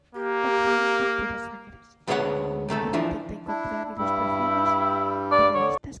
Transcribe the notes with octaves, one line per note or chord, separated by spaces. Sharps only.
A#3 G4
D2 G#3 B3 A4 C#5 F#5
C2 D#3 A3 A4
E3 F3 D4 E4
D4 E4
G2 G3 E4
D5
D3 C#5